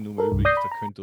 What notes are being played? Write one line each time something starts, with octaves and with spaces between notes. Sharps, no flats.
A4 A#4
C2 G2
D5 D#6 G6 A#6 C7
B5
A#5